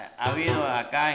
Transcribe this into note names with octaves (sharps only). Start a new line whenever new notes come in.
B2
B2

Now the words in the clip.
ha habido acá